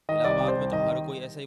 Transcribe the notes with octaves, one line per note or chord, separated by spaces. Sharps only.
D#3 D#5
C2 D5
C3
C5
C2
D#3 D#5